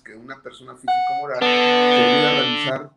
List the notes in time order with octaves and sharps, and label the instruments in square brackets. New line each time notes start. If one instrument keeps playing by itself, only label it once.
[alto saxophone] F#5
[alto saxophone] B3 [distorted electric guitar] D4 A4